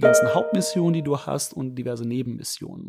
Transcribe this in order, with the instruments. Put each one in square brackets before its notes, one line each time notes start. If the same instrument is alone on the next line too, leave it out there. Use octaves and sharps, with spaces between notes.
[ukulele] A#4 D#5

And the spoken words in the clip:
ganzen Hauptmissionen, die du hast und diverse Nebenmissionen.